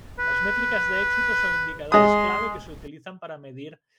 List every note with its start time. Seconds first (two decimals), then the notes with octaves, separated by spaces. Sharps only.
0.19 B4
1.92 G#3 C6 D#6